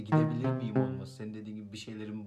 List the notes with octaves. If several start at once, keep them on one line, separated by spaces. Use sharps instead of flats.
D#3
C3
C3